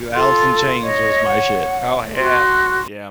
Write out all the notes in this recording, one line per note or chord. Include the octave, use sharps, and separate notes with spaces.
F4 A4
C#5 D#5
F#5
F#4 C6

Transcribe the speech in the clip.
Alice in Chains was my shit. Oh yeah, yeah.